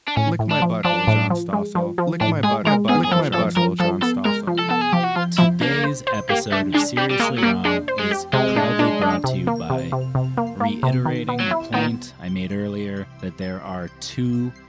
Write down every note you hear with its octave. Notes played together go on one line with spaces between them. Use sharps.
D4
A2 C#4
A2
D4
F3
F3 D4
A2
F3
G#3
F3
F3
A2 D4
G#3 G#4
G#3 A#4
B3 G#4
G#4
F3 A4
F3 A4
F3 A#4
F3 A4
B3 A4
G#3 A#4
F3
A4
B3 A4
G#4
F3 G4
F#4
F3 F4
F3 E4
A#3 D4
C5
C5
A#3 G4
A3 D4
G#3 D4
G3 G4
G3
G#3 A#3
F#3
G3 A#3
G#3 D4
C5
G#3
G4
C3 G#3
D4
D4
D4
C3
A#3
C3
C3
C3
A#3
A#3
C3
D#3
B3
F#3
E4
D#3 B3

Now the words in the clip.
Lick my butthole, John Stossel. Lick my butt. My butthole. Lick my John butthole, John Stossel. Today's episode of Seriously Wrong is proudly brought to you by reiterating the point I made earlier that there are two